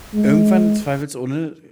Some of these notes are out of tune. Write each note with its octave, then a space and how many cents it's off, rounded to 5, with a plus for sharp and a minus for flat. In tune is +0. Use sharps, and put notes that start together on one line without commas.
G#3 +25